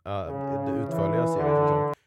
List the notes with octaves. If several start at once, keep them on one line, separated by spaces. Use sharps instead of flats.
C#3
C#3
E3
D3